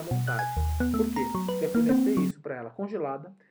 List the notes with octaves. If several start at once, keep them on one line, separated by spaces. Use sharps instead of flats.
B2
F#6
G#5
D#2
B3
A3
A#5
F#3
B4
A#3
C4
F#3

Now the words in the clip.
montagem. Por quê? Você vai fornecer isso para ela congelada,